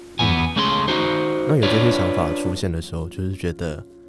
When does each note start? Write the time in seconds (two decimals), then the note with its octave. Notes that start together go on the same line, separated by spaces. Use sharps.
0.19 E2 B3 G#5
0.56 C#2 A3 C#4 G#4 E5 C6
0.88 D#4 F#4 C5
1.63 D4 F4 B4 C#5 D5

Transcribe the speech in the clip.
嗯。那有这些想法出现的时候，就是觉得